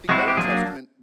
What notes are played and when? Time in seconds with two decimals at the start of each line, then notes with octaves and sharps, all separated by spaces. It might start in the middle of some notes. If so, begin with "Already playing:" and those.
0.09 G#3 C4 E4 F#4
0.19 F#4
0.28 G4
0.37 F#3 A#3 D4 G#4